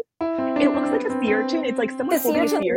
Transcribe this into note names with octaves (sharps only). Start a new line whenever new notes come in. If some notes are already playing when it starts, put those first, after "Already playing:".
E4
C4
D4
C4
C4
B3
C4
C4
D4